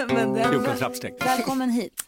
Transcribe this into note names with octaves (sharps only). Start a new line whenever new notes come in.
C3
B3
F4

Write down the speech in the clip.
Men den, 14 trappsteg. Välkommen hit.